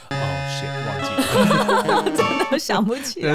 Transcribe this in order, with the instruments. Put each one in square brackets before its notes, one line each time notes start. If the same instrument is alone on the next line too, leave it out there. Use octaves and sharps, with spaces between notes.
[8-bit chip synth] C#3 G#4 A6
C#4 E5
[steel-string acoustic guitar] G#3
[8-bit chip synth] D#3
[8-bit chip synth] A4 D5 [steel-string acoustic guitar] C#5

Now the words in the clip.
哦，shit，忘记了，真的想不起来。